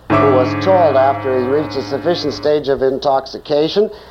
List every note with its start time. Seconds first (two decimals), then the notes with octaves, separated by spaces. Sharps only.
0.10 G#2 D3 C#5 E5 D6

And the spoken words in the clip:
who was told after he reached a sufficient stage of intoxication